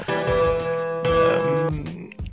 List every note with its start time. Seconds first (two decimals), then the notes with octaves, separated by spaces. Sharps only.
0.08 E3 G3
0.27 E3
1.05 E3